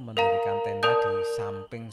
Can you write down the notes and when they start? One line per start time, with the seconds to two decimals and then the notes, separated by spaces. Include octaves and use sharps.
0.17 A#4 F5 A#5
0.83 A#4 D5 A5 D#6 G6